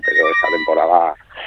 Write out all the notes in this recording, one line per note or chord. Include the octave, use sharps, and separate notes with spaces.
A#6
A#6
D6
A#6
B5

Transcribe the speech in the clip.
Pero esta temporada